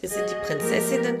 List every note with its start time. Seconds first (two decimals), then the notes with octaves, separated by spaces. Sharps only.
0.11 F#4 G#4 D#5
0.58 F3 G#3 A#3 G4 A#4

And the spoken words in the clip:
Wir sind die Prinzessinnen